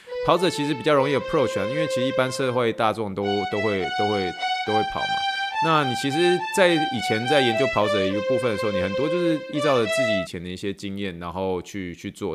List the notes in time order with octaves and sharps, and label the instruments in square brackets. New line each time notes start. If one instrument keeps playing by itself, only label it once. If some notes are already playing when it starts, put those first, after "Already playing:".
[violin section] B4
A4
B4
C5
F#5
E5
F#5
F#5
G5
G5
A5
G5
G5
A5
G5
F#5
G5
E5
D5
C5
D5
E5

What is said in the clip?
跑者其实比较容易 approach 啊，因为其实一般社会大众都都会都会都会跑嘛。那你其实，在以前在研究跑者一个部分的时候，你很多就是依照着自己以前的一些经验，然后去去做。